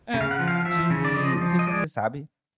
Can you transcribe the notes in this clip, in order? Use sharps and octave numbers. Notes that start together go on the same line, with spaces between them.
C#3
F5
F#5
F3
F5
F3 E5
C#3
D5
F3 D#5
F3
D#5
G#3 D5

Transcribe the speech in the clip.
É. que, não sei se você sabe,